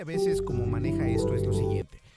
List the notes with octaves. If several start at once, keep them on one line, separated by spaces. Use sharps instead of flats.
F#3 G4
G1
G2 F#4
D3
F#3 E4
G1 G4
A4
G2 B4
D3
F#3 A4
G4